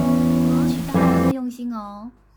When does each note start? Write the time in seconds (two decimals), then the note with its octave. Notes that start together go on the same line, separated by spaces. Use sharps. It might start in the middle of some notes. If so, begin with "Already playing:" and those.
Already playing: E2 E3 C#4
0.94 F2 E3 G3 C4